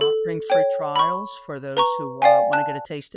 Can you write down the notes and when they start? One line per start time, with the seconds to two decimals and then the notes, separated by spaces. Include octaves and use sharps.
0.01 A4
0.50 C#5 G5
0.96 B5 C#6
1.77 B4 A#5 C#6
2.22 D5 F5 G5 G#5
2.53 A5 F#6